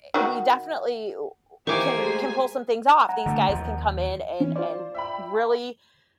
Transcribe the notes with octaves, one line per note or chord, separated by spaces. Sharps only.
D#3 F#4
D#3 E3 A#3 G4 C5 G#5 C#6 D6
G#3 A3
F#5 A#5
D3 A3
D#2 F3
E3 C#4
F4 C5 D5
E5 G5 B5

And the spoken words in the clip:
we definitely can can pull some things off. These guys can come in and and really